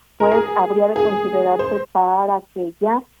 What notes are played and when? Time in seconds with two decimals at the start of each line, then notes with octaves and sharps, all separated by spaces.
0.20 A#4
0.32 G#4
0.96 G#4
1.59 C5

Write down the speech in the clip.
pues habría de considerarse para que ya